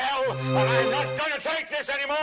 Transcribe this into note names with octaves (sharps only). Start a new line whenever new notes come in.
C3 C5 D#6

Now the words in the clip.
Mad as hell, and I'm not going to take this anymore.